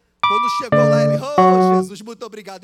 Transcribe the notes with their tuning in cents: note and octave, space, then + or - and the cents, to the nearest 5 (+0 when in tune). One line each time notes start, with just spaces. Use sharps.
B5 -20 D6 +0
D3 -40 A3 +30 D5 +20
F#3 +0 F#4 +0 C#6 +5